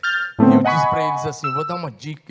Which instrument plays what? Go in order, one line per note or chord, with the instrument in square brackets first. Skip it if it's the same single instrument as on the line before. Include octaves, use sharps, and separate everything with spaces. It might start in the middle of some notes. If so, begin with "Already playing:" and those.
[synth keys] F6 G6 A6
A2 A3 B3 C4
D#5 F#5 G#5 B5 C#6
E6